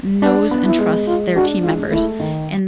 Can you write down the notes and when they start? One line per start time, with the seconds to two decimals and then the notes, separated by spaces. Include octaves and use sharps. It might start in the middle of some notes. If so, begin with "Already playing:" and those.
0.22 B3 D4
0.51 B3
0.65 E4
0.79 G#3
1.07 G#3 F4
1.36 D4 F#4
1.64 G#3 F4
1.92 A3 E4
2.20 D#3